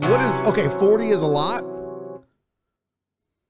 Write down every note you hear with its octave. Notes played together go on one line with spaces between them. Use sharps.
C3 E3 F#3 C#4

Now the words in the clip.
what is okay, 40 is a lot?